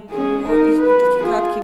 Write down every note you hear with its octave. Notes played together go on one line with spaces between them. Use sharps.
C#4 G#4
D#4 A#4
B4
F4 G#4